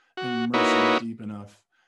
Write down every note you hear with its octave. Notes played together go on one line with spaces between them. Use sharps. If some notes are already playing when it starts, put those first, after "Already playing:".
F#4
A#3 D#4 E4 F#4 B4 C#5